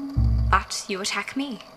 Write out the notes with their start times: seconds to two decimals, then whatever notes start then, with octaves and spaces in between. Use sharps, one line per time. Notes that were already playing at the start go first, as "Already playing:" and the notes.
Already playing: C#4
0.16 B1 A2